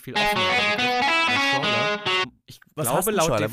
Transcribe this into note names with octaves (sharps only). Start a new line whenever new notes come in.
G#3
F#3
B3
G#3
B3
C#4
E4
B3
C#4
G#3
F#3